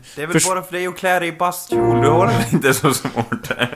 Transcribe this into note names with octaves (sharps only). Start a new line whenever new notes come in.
A#1 A#3 D4 F4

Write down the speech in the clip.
Det är väl Förs- bara för dig att klä dig i bastkjol, du har det inte så svårt?